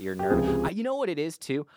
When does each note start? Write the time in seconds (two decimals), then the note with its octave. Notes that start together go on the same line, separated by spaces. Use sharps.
0.19 G4
0.30 C#2 C3 F3 G#4
0.47 G#4